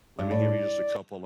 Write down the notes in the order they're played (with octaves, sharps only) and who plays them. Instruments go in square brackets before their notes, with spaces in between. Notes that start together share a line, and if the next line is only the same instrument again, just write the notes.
[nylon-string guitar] G2
[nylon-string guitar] A2 [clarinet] D5